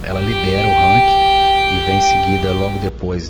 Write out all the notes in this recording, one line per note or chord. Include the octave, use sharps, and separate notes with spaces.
G4 G5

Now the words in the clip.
ela lidera o ranking e vem seguida logo depois